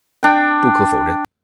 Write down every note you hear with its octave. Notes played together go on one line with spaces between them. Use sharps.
D4 G5